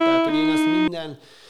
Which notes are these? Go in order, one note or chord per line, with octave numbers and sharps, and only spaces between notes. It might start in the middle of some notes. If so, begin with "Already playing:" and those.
Already playing: E4
D#4